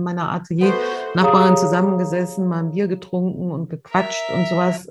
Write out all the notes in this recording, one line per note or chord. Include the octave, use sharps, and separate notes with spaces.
A3 B3 F#4 A#4 C5
G4 G#4 C#5 F5 A#5 D#6
A#4 E5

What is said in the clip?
meiner Atelier-Nachbarin zusammengesessen, mal ein Bier getrunken und gequatscht und sowas.